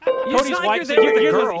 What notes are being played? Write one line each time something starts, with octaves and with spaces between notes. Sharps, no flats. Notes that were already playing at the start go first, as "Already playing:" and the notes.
C5
A4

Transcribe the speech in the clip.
it's Cody's not like wife- you're there so with a here's girl.